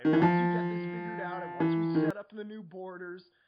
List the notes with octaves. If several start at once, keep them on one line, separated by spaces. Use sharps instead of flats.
D#3
E3
F3
E3
D#3